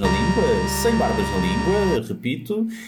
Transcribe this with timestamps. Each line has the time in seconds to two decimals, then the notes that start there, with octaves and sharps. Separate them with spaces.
0.03 C#2 G3 A#5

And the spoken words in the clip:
na língua, sem barbas na língua, repito,